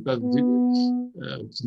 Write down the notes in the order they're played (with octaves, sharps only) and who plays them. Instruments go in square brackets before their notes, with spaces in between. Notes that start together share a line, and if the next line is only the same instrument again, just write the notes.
[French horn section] B3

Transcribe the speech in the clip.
pas qui